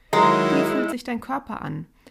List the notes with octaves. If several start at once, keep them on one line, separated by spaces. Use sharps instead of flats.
D#3 F#3 G#3 D#4 E4 A#5